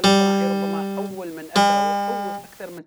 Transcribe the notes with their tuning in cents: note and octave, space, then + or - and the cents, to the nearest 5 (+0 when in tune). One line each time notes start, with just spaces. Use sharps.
G3 +5
G3 +45